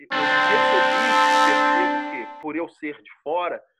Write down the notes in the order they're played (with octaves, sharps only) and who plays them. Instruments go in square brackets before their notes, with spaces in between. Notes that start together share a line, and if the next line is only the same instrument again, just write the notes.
[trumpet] C4 [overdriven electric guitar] D4 C5